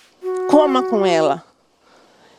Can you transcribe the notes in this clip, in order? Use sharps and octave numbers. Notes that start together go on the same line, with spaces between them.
F#4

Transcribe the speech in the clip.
Coma com ela